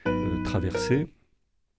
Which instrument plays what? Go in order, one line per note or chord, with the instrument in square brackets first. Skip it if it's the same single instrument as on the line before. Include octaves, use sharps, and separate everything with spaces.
[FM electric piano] G#1 G#2 F#3 B3 D#4 [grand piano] B4
[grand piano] A#4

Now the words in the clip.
traversé.